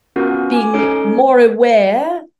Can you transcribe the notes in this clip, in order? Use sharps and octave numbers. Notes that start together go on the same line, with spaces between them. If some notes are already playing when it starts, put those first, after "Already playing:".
B3 C#4 F4 F#4 A#4
G#5 D6
C#4 D#4 A4 C#5